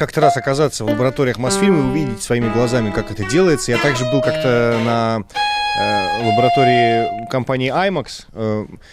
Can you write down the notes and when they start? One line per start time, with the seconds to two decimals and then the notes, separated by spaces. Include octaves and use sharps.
0.22 F5
0.87 D4
1.46 G3
2.41 G#3 E4
3.22 F#4
3.73 A3 E4 E5
3.95 D#5
4.24 D#3
4.72 B2
5.35 G#5
6.22 F5